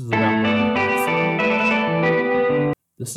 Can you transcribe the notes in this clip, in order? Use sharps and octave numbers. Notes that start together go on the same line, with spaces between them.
A3 E4 A4
A3
B3 A4 D5
B3
B3 G4 B4
B3
E3 A4 D5
G3
A3 B4 E5
A4 D5
A3 B4 E5
B3 A4 D5
E3
B3 G4 B4
B3
B3
D3